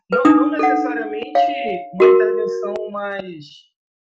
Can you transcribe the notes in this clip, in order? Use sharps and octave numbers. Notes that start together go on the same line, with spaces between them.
B4
D4 D#4 D#6
A4 F#5
C#5 F5
F#4 A#4 C6